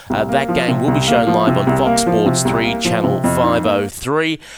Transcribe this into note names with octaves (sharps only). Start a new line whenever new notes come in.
C2
A#3
F3
C3
C2
A#3
F3
C3
C2
A#3
F3
C3
C2
A#3
F3
C3
F2
D#4
A#3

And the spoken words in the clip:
Uh, that game will be shown live on Fox Sports 3 channel 503.